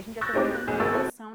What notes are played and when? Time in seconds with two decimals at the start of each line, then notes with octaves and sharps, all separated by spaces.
0.21 C#6 E6 F#6 G6 A6 A#6
0.33 A2 G#3 C4 D#4 G4 D6
0.54 F#6
0.67 F1 B1 G#4 G6
0.80 G#1 C#2 A#3 C#6 E6 A6
0.94 C4 E4 F#4 A4